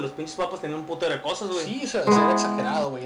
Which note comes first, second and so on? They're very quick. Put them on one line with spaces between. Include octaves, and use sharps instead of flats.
G#3 B3 E4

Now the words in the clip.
Los pinches papas tenían un puto de cosas, güey. Sí, o sea, se era exagerado, güey.